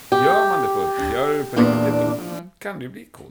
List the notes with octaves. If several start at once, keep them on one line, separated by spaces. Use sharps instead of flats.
G4
E2 A#2 D4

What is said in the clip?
Gör man det fullt gör du det på riktigt, då kan det ju bli coolt.